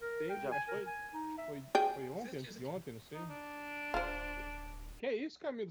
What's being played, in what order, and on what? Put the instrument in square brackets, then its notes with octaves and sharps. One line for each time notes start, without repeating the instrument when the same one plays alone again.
[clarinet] A#4
G5
G#5
A#4
G#5
D#4
E5
[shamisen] G#4 G5
[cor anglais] D#4
D4
[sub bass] D1 [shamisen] F4 C5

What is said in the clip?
Teve, Já foi? Foi, foi ontem, antes de ontem, não sei. Que é isso, Camilo?